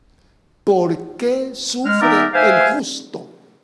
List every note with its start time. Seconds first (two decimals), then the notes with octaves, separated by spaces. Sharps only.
1.85 G#3 F6
2.02 E3 B3 D#4 A#4 D5 E5
2.34 B4 C5 E5 F5 G5 G#5